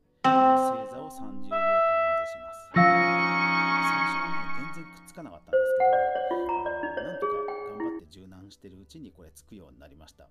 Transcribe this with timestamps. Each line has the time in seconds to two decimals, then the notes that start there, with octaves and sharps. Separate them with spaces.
0.24 C4
1.52 E5
2.76 F3 C#4 D#4 F5 C#6 E6 A#6
5.53 C5
5.80 F#5
5.93 D5
6.15 C#5
6.31 F4
6.49 A#5
6.66 D5
6.83 D#4
6.97 C#5
7.22 G#4
7.48 G5
7.80 E4